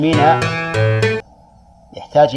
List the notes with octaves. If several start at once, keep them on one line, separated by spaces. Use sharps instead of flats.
B2
E3
A2
A3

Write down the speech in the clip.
منى يحتاج